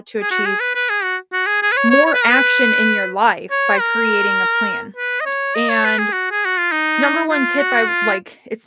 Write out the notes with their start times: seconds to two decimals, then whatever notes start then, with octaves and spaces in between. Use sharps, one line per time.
0.22 G#4
0.31 F#4
0.46 G#4
0.60 B4
0.75 B4
0.90 G#4
1.03 F#4
1.33 F#4
1.47 G#4
1.62 G#4
1.72 B4
1.77 C#5
1.91 C#5
2.06 C#5
2.14 B4
2.22 A#4
2.30 B4
3.51 C#5
3.80 A#4
4.96 B4
5.21 D#5
5.26 C#5
5.55 D#5
5.69 C#5
5.85 B4
5.98 G#4
6.13 F#4
6.31 G#4
6.45 F#4
6.58 F4
6.72 D#4
7.30 F4
7.59 F#4
7.88 F4